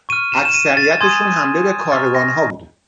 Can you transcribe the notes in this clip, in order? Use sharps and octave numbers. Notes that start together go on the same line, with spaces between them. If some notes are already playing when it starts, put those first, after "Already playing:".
C#6 F6 D#7
E7
E7
D#7
A6
G#5 C6 D#6 G6 G#6
A#5 C#6 F6 A6
A#6